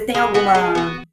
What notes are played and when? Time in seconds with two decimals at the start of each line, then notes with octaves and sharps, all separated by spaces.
0.15 G#3
0.34 B3 F#4
0.55 G#3
0.75 B3 F#4